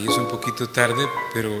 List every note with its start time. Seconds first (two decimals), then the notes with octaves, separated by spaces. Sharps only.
0.08 D4 F4 G#4 B4 C#6
0.44 D6
0.80 F#4 A#4 C#5 D6
0.92 C#6
1.04 C6
1.17 B5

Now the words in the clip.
ya es un poquito tarde, pero